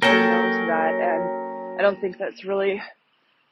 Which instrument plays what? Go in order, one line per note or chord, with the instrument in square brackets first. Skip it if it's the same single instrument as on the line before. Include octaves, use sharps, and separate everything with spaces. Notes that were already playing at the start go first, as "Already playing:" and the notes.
[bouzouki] F#3 C#4 [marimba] A#3 A4 [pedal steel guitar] A#4 G5 A5